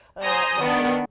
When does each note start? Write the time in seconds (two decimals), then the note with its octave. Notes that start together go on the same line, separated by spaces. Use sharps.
0.25 C5 G#5 A#5 D#6 G6 A#6
0.59 D#3 B3 D4